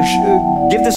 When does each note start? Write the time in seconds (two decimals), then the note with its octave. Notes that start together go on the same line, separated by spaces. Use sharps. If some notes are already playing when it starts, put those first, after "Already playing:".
Already playing: F#3 B3 E4 F#5 A5
0.19 E5 G5
0.56 B3 E4 D5 F#5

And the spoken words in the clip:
give this